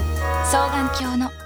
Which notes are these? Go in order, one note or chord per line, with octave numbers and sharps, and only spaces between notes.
B3 C#5
B4
C#4